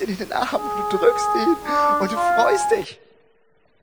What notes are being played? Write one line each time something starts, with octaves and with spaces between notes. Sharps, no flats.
G#4
D4
F4
G#5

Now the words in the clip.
ihn in den Arm und du drückst ihn und du freust dich.